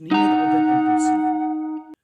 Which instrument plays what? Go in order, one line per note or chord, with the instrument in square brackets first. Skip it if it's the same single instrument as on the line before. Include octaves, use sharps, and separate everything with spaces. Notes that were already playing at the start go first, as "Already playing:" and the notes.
[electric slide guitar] D#4 A#5 [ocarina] F#5